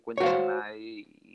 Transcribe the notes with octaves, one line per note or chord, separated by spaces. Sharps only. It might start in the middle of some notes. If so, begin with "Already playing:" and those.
F#4 C5 C#5 F5